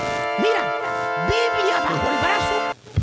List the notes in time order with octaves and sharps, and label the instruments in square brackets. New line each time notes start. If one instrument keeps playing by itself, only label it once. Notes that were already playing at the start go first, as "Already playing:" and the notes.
Already playing: [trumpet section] E4 A4 D5 F5
E4 A4 C5 F5
A3 D4 A4 C5 F5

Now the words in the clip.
mira, Biblia bajo el brazo.